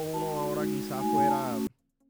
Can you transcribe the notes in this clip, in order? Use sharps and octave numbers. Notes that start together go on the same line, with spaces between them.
G#3 D#4 F#4 A5
G#3 D#4 F#4
A3 D#4 F#4 G#5
G#5
A5
A3 C#4 F#4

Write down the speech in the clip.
uno ahora quizás fuera.